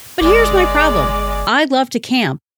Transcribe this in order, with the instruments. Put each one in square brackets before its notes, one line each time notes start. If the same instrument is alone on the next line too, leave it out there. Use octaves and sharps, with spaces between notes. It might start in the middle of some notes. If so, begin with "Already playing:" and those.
[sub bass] G1 [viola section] G#3 D5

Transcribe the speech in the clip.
But here's my problem I love to camp.